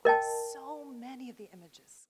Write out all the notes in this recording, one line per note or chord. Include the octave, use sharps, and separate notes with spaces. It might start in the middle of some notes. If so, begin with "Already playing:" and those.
A#4 D#5 G5 A5